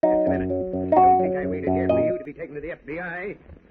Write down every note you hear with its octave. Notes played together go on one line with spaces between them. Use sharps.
F#3 D#4
F#2
F#3
F#2
D#4
F#2 F#4
F#3
F#2
F#2
A#2 D#5